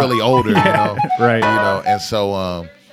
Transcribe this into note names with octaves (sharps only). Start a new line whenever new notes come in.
C#6
B5
A3 D#4 A4 G#5
G#5
G#5
F#5
F#5
E5
A3 C#4 F#4 B4 D#5
D#5
E5
F#5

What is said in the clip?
really older. Yeah, you know, right. You know, and so um,